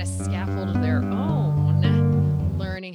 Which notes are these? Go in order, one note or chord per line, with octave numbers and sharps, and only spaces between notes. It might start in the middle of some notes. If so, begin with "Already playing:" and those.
Already playing: F#2
G2
G2
G2 B3
G2
D3
G2
D3 A#3
F#2
E2